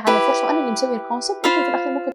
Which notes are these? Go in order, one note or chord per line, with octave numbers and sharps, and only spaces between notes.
E4 G4 B4
F4 C5 F5 B5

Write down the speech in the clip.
على الفرصه وأنا اللي مسوي ال concept أنت في الأخير ممكن